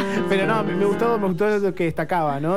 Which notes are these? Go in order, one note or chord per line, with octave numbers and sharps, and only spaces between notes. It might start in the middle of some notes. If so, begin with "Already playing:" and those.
Already playing: G3
F3
D#3
F3
G#3